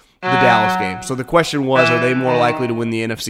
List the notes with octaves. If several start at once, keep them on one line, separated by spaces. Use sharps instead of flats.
F#3
E3
D#3